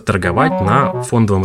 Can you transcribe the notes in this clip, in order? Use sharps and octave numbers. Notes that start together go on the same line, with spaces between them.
A#2
C4
F#3
E3
F#3
B2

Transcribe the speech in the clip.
торговать на фондовом